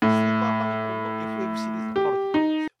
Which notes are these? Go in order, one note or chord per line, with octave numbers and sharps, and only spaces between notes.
A2
G4
D#4